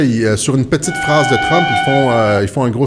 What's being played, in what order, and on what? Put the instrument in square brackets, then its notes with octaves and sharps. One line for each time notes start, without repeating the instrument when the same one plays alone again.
[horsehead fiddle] F#5 G5